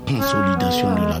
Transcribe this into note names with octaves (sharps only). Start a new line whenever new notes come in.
C#4
B3
G#3